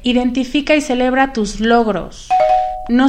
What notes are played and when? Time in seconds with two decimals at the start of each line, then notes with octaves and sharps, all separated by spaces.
2.30 F#5
2.40 D#5
2.49 F#5